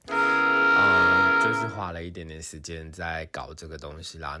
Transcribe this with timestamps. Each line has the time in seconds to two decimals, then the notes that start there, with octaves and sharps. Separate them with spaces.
0.08 C#3 B3 E4 G#4 A#4